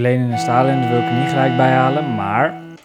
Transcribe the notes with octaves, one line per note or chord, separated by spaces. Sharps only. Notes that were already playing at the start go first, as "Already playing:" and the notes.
E3 F#5